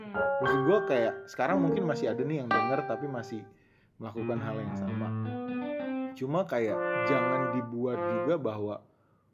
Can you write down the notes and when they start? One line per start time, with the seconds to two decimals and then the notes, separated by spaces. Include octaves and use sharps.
0.14 C#5 G#5 F6
0.41 G4 C#6 G6
1.51 C#4
1.69 A#3
2.51 G4
4.17 A#2
4.36 C#3
4.67 G2
4.87 A2
5.25 B3
5.48 B3
5.62 D4
5.80 C4
6.66 F3 D4
7.92 F3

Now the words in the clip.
Mm. Maksud gua kayak sekarang mungkin masih ada nih yang dengar tapi masih melakukan hal yang sama. Cuma kayak jangan dibuat juga bahwa